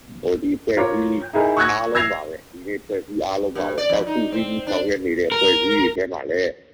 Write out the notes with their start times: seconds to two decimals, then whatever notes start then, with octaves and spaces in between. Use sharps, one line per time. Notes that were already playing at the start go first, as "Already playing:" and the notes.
0.77 F4 A#4 C#5 D6
1.33 D#4 E4 G#4 A#4
1.57 C#6 D#6 E6 F#6 G#6 A#6
1.95 E6 G#6 A#6 C7 F7
3.55 G2
3.78 D5
3.90 F2
4.07 D#4
4.32 C4
4.67 D4
5.32 A#4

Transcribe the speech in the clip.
ဟိုဒီဖွဲ့စည်းအားလုံးပါပဲဒီနေ့ဖွဲ့စည်းအားလုံးပါပဲနောက်စုစည်းပြီးဆောင်ရွက်နေတဲ့ဖွဲ့စည်းတွေထဲမှာလည်း